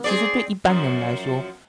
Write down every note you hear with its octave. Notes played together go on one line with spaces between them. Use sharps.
C4 G#4 D5
F#2 F3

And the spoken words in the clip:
其实对一般人来说，